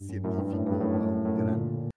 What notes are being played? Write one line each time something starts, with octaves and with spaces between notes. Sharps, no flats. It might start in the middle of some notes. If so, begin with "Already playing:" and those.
Already playing: G2
F#2
F#2 A2
G2
F#2 A2
G2
F#2 A2
F#2 A2
G2 A#2
A#2 D3